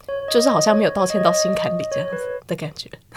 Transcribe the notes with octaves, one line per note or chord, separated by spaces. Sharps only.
C#5
D#5
C#5
C#5
D#5
C#5
B4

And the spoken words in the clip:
就是好像没有道歉到心坎里这样子的感觉。